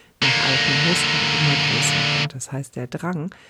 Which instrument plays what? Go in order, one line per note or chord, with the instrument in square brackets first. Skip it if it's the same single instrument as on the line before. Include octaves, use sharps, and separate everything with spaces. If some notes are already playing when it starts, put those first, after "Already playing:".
[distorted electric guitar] D3 A#3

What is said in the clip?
nach alten Mustern immer größer wird. Das heißt, der Drang,